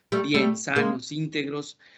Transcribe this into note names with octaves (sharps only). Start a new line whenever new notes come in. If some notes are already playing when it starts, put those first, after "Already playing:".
G3 A3
G3 A3
G#3 A#3